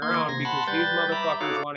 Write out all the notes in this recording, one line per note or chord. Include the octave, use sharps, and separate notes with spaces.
D#3 A#3 C6 G#6
C3 A#6
F#5 A5 B5 C6
G3 B4 G6 A6
E5 A#5 B5 D6
D#4 F#4 A4 C#5 F5 D6